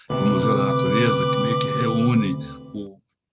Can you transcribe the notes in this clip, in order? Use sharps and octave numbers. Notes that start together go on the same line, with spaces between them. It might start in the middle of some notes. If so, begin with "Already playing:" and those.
D2 A2 C3 B4 D6